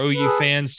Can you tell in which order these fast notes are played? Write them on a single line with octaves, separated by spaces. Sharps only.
B4 A4 G#4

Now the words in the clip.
OU fans